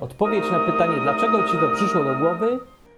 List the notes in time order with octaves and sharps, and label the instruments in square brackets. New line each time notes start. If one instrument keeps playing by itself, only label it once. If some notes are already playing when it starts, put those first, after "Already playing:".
[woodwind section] C2 A3 D#4 A#4 D#6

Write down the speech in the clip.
Odpowiedź na pytanie, dlaczego ci to przyszło do głowy,